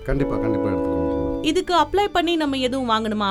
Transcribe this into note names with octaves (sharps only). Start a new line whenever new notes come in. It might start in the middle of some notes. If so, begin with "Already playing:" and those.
C#4 E4 B4